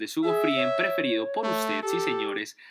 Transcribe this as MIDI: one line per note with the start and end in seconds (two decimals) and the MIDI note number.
0.24 0.47 68
0.24 1.02 76
0.56 1.64 73
1.44 1.81 57
1.83 2.36 67
1.83 2.32 69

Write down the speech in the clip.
de Sugo Frien preferido por usted, sí señores.